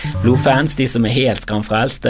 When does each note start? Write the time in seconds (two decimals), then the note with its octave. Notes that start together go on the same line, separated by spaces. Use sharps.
0.04 D3
0.14 F#2
0.24 G2
0.34 D3